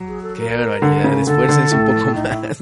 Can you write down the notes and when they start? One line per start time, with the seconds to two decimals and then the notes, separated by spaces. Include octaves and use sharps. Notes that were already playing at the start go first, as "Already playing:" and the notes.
Already playing: F#3
0.08 G#4
0.22 A4
0.37 A#4
0.82 D3
1.04 C#3
1.21 A#4
1.27 D3 A4
1.49 D3
1.71 A2
2.15 D#4
2.30 E4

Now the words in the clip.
Qué barbaridad. Esfuércense un poco más.